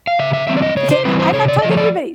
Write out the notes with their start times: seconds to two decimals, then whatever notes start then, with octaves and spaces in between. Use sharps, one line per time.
0.07 F5
0.19 C#3 E5
0.33 E5
0.47 E3 G3 C4 E5
0.57 D5
0.62 D#5
0.76 C#3 C#5
0.91 C5
1.05 E3 G3 C4 B4
1.20 C5
1.34 C3 C#5
1.48 D5
1.59 D5
1.63 F3 A3 D#5
1.71 C#5
1.77 D5